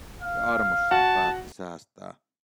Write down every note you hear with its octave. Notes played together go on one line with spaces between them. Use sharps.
F5
F#4 F#5 A5